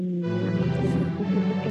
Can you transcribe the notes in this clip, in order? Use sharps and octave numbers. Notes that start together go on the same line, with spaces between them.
A2 E3 B4
E2 C3 F#3 G4
F#2 E3
G2 D3 F#3 A4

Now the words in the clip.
mi vida muy presentes. Siento que